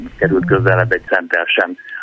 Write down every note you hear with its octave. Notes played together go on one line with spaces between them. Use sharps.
E3
C4
F3
C#3
A#2